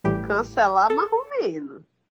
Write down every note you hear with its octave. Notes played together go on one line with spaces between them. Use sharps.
A1 A2 E3 G3 G4
A4